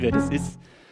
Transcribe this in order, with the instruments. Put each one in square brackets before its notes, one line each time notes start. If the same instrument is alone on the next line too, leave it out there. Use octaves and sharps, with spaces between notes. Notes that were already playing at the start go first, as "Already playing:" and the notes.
Already playing: [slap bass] F2
[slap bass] F1 [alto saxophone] C#4